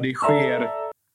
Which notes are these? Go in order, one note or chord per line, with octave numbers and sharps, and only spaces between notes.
A4 D5 E5 A#5 E6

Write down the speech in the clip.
Det sker,